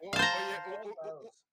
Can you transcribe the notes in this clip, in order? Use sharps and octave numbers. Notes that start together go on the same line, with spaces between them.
C5 F5 A5 A#5